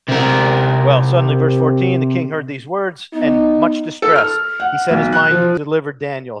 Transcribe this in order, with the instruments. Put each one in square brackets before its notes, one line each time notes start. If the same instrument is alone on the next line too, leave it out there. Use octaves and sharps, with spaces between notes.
[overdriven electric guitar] C3 A#4
[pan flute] B3 [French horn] D#4
[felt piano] A4
F6
F#5
B1
F#6
F3